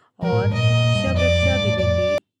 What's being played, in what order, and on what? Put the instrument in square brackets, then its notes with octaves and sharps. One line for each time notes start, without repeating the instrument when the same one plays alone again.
[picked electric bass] F3 [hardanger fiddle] A#4
[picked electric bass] A2
G2
[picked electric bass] A#2 [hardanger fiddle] D#5
[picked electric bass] A#2
A#2
G2
F2
[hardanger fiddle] D5
[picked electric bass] A2
G2
A2
[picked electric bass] F2 [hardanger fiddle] D5